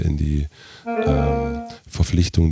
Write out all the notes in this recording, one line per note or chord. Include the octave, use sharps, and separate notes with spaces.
A#3
A3
C4
A#3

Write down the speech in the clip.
in die ähm, Verpflichtungen,